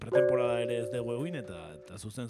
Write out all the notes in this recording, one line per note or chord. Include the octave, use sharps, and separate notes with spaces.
F#4 C5 D5